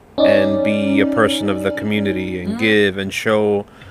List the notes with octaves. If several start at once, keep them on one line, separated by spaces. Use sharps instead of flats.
C#4 D#4 D5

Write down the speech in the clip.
and be a person of the community and Mhm. give and show